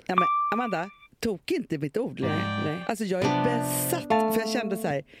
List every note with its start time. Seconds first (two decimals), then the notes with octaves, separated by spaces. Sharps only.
0.18 D6
2.23 G#2 D5 G5
3.22 C3 F3 B3 D4
4.10 A3 F5 A5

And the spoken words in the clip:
ja, men Amanda, tog inte mitt ord längre. Nej, nej. Alltså jag är besatt, för jag kände så här,